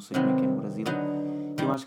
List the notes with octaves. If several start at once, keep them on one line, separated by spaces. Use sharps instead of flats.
C3 D#3 F#3 B3 C4
D3 F#3 B3 D#4
D#3 G3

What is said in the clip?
sei como é que é no Brasil, eu acho